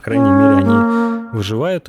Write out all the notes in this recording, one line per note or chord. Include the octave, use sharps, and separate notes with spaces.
C#4
A#3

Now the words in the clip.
крайней мере, они выживают